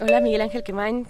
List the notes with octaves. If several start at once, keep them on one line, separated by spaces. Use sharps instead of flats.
D5 E7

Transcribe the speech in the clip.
Hola, Miguel Ángel Quemain.